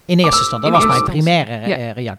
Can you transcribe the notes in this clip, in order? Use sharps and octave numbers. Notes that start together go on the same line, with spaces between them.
D6
E6
D6
E6
D6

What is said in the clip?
In eerste instantie, dat In was mijn primaire eh, reactie.